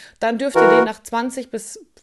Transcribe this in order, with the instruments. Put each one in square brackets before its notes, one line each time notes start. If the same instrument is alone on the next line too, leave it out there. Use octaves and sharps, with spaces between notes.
[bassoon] E3 [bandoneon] F#4 A#4